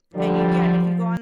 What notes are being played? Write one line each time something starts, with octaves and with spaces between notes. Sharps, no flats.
D3 F3 G3